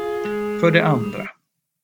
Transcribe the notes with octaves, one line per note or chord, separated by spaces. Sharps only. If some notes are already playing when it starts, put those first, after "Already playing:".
Already playing: F4 G#4
G#3
G3